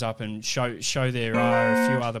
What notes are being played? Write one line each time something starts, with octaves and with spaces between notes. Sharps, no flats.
A#3 C5 C#7 D#7
C5 F#5 A#5